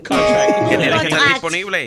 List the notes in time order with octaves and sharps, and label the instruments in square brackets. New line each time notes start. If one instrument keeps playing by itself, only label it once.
[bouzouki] G#3 A#3 C#4